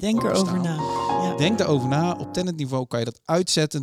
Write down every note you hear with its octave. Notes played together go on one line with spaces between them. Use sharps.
C3 F3 C4 C6
C3 F3 C4
C3 F3 A#3 C#4 A#5
A#5
C6
A#5
C3 F3 A#3 C#4 G#5
G2 F3 C4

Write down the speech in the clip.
Denk erover na. Ja. Denk erover na. Op tenantniveau kan je dat uitzetten.